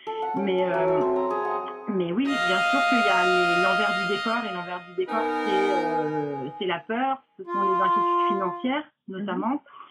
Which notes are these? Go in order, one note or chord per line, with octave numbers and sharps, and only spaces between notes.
A4
F#5
C#4
A5
F#3
E5
C4
A#5
G#4
F#5
D#5 F5
B3 D#4 A#4 G#5
F4